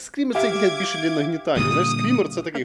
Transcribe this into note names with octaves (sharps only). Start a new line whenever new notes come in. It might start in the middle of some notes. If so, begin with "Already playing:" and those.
G4 E5 F5 D6 G#6
A#2 D3 G3 D#6